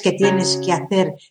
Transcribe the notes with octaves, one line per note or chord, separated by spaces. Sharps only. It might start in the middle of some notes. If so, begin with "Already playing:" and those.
C#3 F#4 C#5 A#5